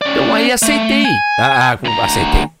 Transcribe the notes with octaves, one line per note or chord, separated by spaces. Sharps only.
C#4 D5
A3
G#5
D2 A#5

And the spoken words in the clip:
Então aí aceitei. Ah, ah, aceitei.